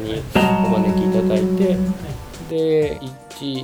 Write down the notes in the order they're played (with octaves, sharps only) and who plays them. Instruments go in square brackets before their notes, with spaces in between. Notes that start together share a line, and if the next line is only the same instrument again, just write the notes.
[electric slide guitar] F#3 G3 F#4 D#5 A5 A#5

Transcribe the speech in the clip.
はい。にお招きいただいてはい。で